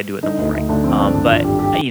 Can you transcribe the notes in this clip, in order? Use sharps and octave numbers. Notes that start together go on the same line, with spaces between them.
D3 D#4
D2
D#4
D2
D2 D4
F3 C4
D2 D4
G#1 D4
G#1 F4
G2 G4
G4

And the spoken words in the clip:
I do it in the morning. Um, but you